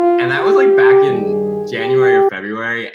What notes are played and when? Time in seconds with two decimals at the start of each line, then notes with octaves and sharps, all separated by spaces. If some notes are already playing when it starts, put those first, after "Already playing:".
Already playing: F4
0.38 G4
1.09 G2 D#3 G3 G#4
1.80 G4